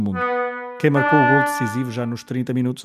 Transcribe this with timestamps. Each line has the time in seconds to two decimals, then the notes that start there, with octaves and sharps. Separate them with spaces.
0.14 B3
0.96 D4